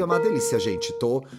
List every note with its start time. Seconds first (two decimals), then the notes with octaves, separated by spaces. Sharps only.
0.12 A#4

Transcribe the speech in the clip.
é uma delícia, gente. Tô,